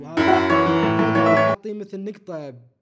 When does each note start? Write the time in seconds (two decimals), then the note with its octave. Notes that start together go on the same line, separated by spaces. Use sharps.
0.17 F#2 E4
0.28 F#4
0.33 F#2
0.50 E3 C#5
0.66 E3
0.83 A2
0.99 A2
1.15 E3 C#5
1.26 E5
1.32 E3 C#5